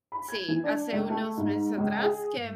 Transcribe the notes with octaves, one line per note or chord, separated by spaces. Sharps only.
B5
G#6
E3
D4
C#2
A3
G#2
C#2
G#4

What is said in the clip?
Sí, hace unos meses atrás que Ujú.